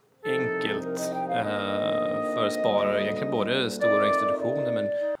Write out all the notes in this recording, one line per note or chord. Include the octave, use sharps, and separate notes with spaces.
C2 C3 F3 C4 D#4 A4
A#4
D#5
G5
F5
F2 D#3 A#3 D4 D#5
D2 D3 G3 A#3
A#2 A3 C4 D#4 D5
D5
D#4